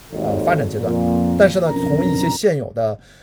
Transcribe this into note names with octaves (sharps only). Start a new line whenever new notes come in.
G#1 D#2 A4
F2 A#2
B1 F2 C#4 D4 A#4 A#5